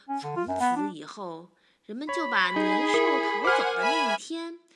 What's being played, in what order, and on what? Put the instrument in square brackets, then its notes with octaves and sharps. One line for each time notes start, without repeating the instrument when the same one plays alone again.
[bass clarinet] C#4
D3
F4
F#2
B3
D4
[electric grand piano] C#5 [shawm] B5
[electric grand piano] D#4 [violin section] G#4
[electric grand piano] E4 [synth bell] A#4
[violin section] C5 F#5 G#5 [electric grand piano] D6 F6
[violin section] E5 G#5 B5